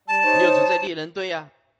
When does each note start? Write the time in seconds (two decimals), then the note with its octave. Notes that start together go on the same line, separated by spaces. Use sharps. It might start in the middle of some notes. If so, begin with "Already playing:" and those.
0.08 G3 A5
0.24 D#4 C5 C#5